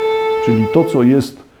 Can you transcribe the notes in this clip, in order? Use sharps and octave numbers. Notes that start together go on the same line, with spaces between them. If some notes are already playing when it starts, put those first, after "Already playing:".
Already playing: A4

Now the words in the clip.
Czyli to, co jest